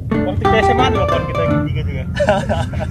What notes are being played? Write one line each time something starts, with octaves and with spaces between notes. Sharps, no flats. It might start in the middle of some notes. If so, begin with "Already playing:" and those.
A3 D4
G2 G4
G4
F3 C4 A4
D5
D5
F2 C5
D5
D3 A3 D4